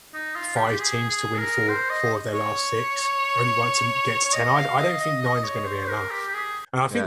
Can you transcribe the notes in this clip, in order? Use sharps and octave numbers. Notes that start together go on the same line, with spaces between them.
D#4
F4
G4
G#4
G#4
G#4
A#4
C5
D#5
C#5
C#5
D#5
F5
D#5
D#5
D#5
C#5
C5
A#4
G4
G4
G#4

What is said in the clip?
five teams to win four four of their last six. Only one to get to ten. I, I don't think nine's going to be enough. And I think Yeah.